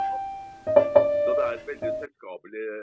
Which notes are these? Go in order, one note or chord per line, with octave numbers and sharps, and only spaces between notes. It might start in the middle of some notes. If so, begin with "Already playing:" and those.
Already playing: G5
D#5
D5
D5
D#5